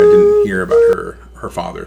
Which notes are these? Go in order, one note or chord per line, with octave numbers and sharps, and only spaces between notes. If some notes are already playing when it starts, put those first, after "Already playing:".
Already playing: G#4
A#4